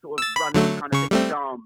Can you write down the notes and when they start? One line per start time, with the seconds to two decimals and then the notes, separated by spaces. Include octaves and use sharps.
0.18 E6 A6
0.36 B5
0.54 D3 F#3 A3
0.92 C#3 C#6
1.11 G3 A3 C4